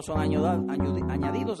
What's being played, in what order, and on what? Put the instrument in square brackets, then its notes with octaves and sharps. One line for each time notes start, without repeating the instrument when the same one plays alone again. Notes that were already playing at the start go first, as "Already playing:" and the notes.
[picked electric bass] F#2 [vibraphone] G3 C4 F#4
[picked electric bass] G2
F#2
E2
G2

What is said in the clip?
son añadidos